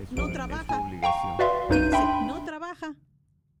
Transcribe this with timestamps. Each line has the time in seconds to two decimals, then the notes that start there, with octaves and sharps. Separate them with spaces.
0.17 A#1 D7
0.69 G#5
1.03 F5 G5 A#5 C#6
1.39 F#4 B4 D5 E5 F5 C6
1.69 B1 F#2 D#4 B4 G6 D#7
1.92 D4 E5 G5 B5 C6